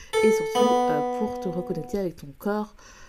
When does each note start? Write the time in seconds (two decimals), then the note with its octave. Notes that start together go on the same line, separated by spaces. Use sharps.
0.13 A4
0.55 B3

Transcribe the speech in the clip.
et surtout euh, pour te reconnecter avec ton corps.